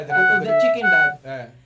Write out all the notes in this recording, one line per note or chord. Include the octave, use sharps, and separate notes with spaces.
F#5
E5
F#5